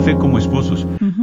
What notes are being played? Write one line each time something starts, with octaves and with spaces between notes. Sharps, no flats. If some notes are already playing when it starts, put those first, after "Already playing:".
Already playing: F2 D#3 G#3 C#4